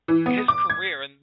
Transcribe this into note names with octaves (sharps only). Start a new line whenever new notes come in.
E3
B3
D6
G#6